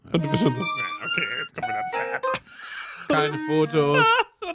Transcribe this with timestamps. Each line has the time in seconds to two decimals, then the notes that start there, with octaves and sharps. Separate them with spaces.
0.21 D#4
0.62 D6
1.05 F6
1.63 F#5
1.93 A#3 C4 G#5
2.23 C5 D#6
3.16 A4
3.31 D#4
3.62 A#3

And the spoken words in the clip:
Und du bist schon so, ja, okay, jetzt kommt wieder ein Fan. Keine Fotos.